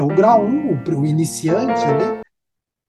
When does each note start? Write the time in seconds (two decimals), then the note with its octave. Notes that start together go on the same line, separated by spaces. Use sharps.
0.09 G3 G4
0.30 F2 C#3 E3 A#3
0.89 A#2 G3 A#3
1.48 A2 F3 A3 A#3 A4
1.68 A#3 A#4
1.82 A#4
1.88 A3 A4
2.00 A4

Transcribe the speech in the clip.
O grau 1, o, o iniciante ali,